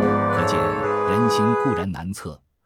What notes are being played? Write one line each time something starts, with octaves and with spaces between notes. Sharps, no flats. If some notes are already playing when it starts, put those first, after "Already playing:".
Already playing: G#1 G#2 F3 B3 D5
B4
A4 C#5
C#5
G#4 B4